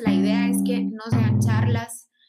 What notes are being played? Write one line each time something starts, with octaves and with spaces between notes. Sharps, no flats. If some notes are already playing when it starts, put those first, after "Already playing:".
G3 C#4
G#2 B2